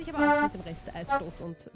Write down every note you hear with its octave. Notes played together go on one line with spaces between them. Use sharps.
D4
C#4